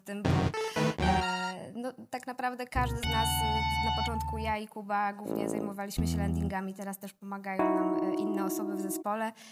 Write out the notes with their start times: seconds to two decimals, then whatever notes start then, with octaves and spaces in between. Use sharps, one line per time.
0.24 F#2 C3 D#3
0.54 A4
0.76 D#3 A3 B4
0.99 D#2 F#3 G5
1.21 A#5 F6
2.76 C2 A#2 C#3 A#4
3.03 D#2 C#3 F#5 A5
5.25 A1
5.98 E2
7.59 D#4 E4 F#4